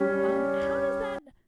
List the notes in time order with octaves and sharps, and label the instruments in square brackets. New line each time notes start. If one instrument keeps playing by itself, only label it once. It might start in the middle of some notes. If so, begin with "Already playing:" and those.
Already playing: [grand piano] G3 C#4